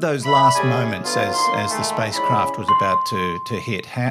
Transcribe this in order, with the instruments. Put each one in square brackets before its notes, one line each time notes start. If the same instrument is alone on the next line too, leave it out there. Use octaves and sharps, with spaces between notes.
[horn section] B4 D5 E5 B5
G3 A3 C#4 G#4 D5 G#5
D3 F#3 B3 F4
D#3 A#3 D#4 C6
A#2 D#3 G#3 A3
E3 G#3 C#4 D5 B5
[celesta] C6